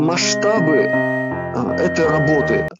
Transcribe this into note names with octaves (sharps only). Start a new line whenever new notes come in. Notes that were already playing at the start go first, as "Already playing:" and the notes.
Already playing: C3
G#3 D#5
C3
C3
F2
F1 D#5
D#2
D#2